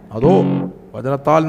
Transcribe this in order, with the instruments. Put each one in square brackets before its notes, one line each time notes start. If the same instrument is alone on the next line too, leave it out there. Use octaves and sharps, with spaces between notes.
[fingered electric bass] C#3 F#3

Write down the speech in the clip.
അതോ വചനത്താൽ